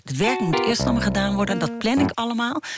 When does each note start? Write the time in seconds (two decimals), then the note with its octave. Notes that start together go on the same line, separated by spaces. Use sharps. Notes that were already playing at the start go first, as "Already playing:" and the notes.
0.24 F#4 A5
0.53 B3 F4 G4 A#4
0.80 C2
1.50 A#3
1.97 F#2 A2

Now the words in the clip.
Het werk moet eerst allemaal gedaan worden, dat plan ik allemaal.